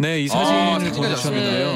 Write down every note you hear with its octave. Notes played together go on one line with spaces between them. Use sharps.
D4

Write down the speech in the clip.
네, 이 아, 사진을 사진을 보내주셨는데요.